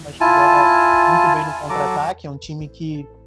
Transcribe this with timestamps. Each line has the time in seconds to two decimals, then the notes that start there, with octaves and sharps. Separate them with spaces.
0.21 E4 F4 G#5 A5
1.70 F#3 A4 A#5 D6